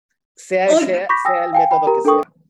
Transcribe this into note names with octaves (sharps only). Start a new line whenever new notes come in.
B5 C#6 D6 G6 A#6 B6
G5 G#5 D#6 E6 A#6
F5 G5 G#5
G5 B5
G4 A#4 A#5
D4 A4 A#4 G5 C#6 D#6